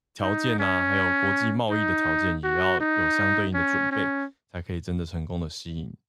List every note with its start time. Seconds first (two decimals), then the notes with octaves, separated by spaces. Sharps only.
0.22 D#4
0.59 C#4
1.70 D#4
2.44 F#4
2.80 D#4
3.54 C#4
3.91 C#4